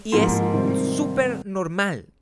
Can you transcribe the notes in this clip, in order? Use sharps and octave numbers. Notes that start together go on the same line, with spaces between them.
G#2 F3 A#3 C6
C3 D#3 G3 C4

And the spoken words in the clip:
Y es súper normal.